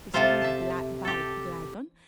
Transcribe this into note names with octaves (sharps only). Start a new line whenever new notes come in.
C3 F4 A4 C5 F5
E5 A5
G4 A4